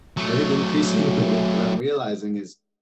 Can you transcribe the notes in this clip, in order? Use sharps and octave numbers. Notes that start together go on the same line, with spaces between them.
F#3 A3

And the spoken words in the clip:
I think increasingly what I'm realizing is